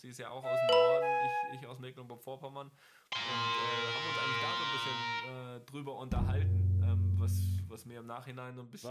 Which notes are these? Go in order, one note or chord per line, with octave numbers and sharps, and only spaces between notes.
E5
B4 B5
G#5
A#4 C6
F#2 A#2